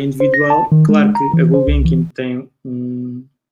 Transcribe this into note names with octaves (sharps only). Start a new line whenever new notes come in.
C5
A#6
A5
D#3
G#3
A#5
E3
C5
C2
E3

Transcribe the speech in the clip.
individual. Claro que a Gulbenkian tem um,